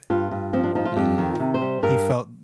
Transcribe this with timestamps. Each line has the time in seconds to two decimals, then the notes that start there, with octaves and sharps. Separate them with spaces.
0.10 G2 F4
0.31 G2
0.53 F3 C4
0.64 D4
0.75 F3 D#4
0.85 F4
0.96 F2 G4
1.18 D#3
1.40 C3
1.54 C5
1.61 G3
1.83 G2 A#4